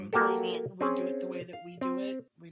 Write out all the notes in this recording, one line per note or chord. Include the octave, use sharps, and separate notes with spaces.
A#3 F#4 G4 A4
C4 C#4 G#4
F5
C4